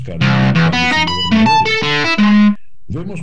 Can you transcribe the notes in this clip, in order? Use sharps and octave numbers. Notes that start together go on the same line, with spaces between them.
C2
E2
B3
D#4
B5
A3
A5
A4
D3
E4
G#3